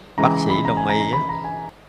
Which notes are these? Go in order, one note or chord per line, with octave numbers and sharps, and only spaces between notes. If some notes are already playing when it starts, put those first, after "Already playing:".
C#3 E3 G#3 A#5
A#5
B5
A#5
G#5
A#5
A#5
B5
A#5
G#5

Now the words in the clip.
bác sĩ đông y á,